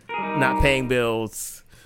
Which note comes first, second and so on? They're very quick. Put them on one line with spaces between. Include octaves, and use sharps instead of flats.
A#4 G#4 G3 D#4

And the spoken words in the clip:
not paying bills